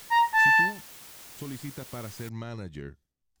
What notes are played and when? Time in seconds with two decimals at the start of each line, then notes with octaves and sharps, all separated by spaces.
0.11 A#5
0.34 A5